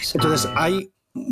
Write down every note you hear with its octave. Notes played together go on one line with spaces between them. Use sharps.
B2 E6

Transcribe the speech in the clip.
Entonces hay,